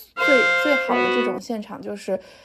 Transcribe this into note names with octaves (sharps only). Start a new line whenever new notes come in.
C5 F5
B3 F#4